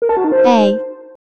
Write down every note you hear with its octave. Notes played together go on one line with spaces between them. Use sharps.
A#4
A5
F#4
D#4
C5